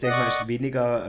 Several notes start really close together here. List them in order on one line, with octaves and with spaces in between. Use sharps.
D#5 F#5 D5 C#6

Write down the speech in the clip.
denke mal, ist weniger